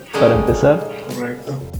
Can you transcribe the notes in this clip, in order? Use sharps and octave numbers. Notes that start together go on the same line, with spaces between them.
A#2 D3 G3 G#3 C#4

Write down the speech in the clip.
para empezar. Correcto.